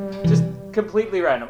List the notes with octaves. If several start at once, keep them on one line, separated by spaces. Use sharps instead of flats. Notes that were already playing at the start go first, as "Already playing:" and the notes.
Already playing: G3
C3 E3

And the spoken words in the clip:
Just completely random.